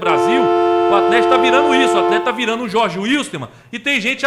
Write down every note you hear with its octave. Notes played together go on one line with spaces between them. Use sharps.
F4 A4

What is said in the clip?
Brasil o Atlético está virando isso, o Atlético está virando um Jorge Wilstermann e tem gente